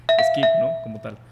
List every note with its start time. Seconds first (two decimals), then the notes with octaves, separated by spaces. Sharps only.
0.09 E5
0.19 F5
0.43 E5